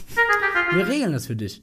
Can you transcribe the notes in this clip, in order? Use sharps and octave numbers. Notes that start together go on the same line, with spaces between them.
A#4
G#4
G4
F4
F4